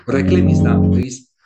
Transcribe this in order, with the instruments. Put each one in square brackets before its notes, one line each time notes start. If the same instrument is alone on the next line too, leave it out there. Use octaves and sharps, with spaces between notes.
[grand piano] F#2
F#1
D#3
F#1